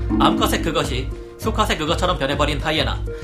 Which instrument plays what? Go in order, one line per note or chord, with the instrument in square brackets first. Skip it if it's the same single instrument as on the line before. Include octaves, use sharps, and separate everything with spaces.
[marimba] A3 C#4 D#4 E4